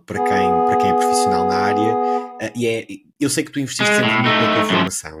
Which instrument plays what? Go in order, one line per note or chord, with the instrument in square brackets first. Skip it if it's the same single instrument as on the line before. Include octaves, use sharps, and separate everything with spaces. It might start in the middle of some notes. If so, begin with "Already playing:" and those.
[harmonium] B3 G#4
[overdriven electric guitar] G#3
A2
A3 D#4
F#2 F3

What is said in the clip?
para quem, para quem é profissional na área. Uh, e é, eu sei que tu investiste sempre muito na tua formação,